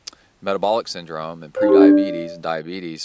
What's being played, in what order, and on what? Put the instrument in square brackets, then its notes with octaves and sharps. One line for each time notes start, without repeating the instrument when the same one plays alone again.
[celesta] C5
D#4
G4
D4
D5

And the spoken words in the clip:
metabolic syndrome and prediabetes and diabetes.